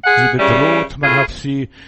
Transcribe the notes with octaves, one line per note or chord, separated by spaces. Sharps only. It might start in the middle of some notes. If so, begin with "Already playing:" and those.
G#4 F#5
C#3 E3 G3
A2 F4 G#4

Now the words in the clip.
sie bedroht, man hat sie